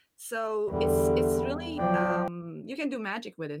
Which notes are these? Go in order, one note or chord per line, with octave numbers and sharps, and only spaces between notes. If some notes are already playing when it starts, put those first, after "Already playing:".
E2 D3 G3
F3 F#3 D5 G5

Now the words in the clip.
So it's it's really um, you can do magic with it.